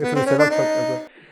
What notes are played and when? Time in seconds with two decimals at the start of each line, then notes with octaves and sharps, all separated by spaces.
0.03 B3
0.16 C4
0.26 C#4
0.39 D4
0.51 D#4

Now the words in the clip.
jetzt habe ich selber gesagt. Also,